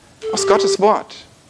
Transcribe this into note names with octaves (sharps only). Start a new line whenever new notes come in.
A4
G4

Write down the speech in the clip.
aus Gottes Wort